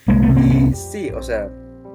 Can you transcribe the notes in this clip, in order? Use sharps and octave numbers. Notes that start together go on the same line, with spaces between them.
C2 G#3 A#3
A3 B3
C3
A#3 C4
C2 B3 C#4